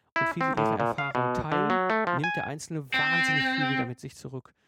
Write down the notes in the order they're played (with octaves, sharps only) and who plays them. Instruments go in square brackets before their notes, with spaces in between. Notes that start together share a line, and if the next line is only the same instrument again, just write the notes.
[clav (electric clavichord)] E4
C4
A2
A#2
F5
B2
D3
F#3
A3
F3
G#5
[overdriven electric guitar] C4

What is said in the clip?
und viele ihre Erfahrungen teilen, nimmt der Einzelne wahnsinnig viel wieder mit sich zurück.